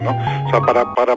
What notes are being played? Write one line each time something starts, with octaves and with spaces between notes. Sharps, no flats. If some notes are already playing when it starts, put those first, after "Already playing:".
Already playing: A#2 F5
G5
C#3 G#5
A#5
C#6
D#6